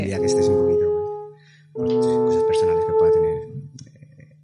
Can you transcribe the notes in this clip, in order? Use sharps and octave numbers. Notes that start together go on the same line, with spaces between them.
C3 F3 G#4
B2 A4